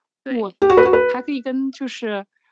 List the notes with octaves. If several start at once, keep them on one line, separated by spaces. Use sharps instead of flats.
G4
F#4
B4
F#4
B4